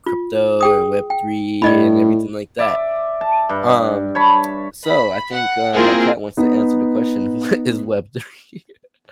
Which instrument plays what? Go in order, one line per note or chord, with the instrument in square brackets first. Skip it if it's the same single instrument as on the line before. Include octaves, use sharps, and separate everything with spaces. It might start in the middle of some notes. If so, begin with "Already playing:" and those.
[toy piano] F4
G#4 G5 D#6
G5
[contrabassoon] A2 [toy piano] D5 D#5 B5
[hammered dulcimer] D5 E5
A5
G2
C#5 A5 B5
[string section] B5
F#5
A#3 C4 E4 F4 G#4 A#4
[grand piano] B3 D#4 B4